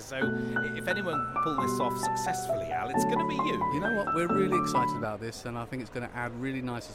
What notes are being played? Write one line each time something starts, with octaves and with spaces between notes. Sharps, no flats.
B2 A3 F#6
F#6
F#6
E6
D6
B2 G3 C6
B5
A5
F#5
E5
F#5
D3 F#3 A3 A5
B5
C6
B5
G6
E6
D3 F#3 A3 E6
D6
B5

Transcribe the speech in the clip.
So, if anyone can pull this off successfully, Al, it's going to be you. You know what? We're really excited about this, and I think it's going to add really nice as